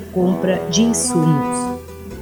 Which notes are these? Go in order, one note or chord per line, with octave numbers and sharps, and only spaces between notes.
E2
B3